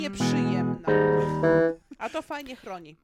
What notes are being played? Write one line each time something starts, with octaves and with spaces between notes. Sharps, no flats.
B2 E3 G#3
D#2 G#2 G3 D#4
E3